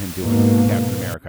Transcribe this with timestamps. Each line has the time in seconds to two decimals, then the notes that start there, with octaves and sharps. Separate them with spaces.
0.22 G#2 B2 A#3